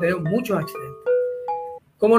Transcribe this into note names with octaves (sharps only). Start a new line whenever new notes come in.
A4
E5
G4
A4
B4
G#5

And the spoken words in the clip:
tenido muchos accidentes. Como